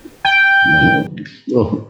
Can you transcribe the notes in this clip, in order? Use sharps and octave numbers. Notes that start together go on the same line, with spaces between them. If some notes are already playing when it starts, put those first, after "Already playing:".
G5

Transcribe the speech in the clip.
Oh,